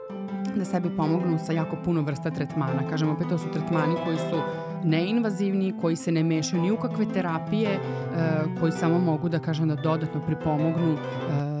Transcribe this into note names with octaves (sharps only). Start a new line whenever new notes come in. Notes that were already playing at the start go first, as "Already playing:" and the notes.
Already playing: A4 C5
G3
G3
C4
G3
G3
E3 G4 B4
C4
G3
D5
E3 A4 C5
C4
E3
E3
C4
E3
C4 A4 C5
C4
E3
B3
G3
E3
C5
B3 B4 D5
E3 C5 E5
D5
G3 C5 E5
E3 B4 D5
E3
G3
B3
E3
B3
A3
A3
C4
C4
E3
C4
E3 B4 D5
E3
A3
C4
E3
E3
C3 A4 C5
B3
C3
F#3
F#3
B3
A4
C3 G4 B4
C3
C3
C3
C3
B3
D5
B3 A4 C5
E3
B3
E3 A4 C5
C3 C5 E5
C3 B4 D5
B3 D5
C5
C3 B4
A4 C5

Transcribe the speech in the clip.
da sebi pomognu sa jako puno vrsta tretmana. Kažem, opet to su tretmani koji su neinvazivni, koji se ne mešaju ni u kakve terapije, uh, koji samo mogu da kažem da dodatno pripomognu uh,